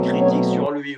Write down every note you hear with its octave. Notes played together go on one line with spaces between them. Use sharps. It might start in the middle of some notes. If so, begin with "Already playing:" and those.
Already playing: B2 F#3 A3 C4
C#4 C#5